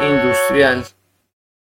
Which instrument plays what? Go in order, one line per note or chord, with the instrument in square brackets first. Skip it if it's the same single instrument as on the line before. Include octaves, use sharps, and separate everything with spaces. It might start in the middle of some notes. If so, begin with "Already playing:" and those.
Already playing: [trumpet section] F#4 A4 C#5